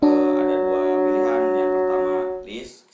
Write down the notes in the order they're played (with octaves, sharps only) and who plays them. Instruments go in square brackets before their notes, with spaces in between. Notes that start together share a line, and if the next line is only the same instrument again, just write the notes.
[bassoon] F#3 [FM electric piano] D4